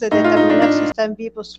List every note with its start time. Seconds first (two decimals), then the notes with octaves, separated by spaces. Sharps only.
0.11 A2 D#4
0.24 F4
0.37 D#4
0.50 D4
0.62 D4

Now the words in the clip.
de determinar si están vivos.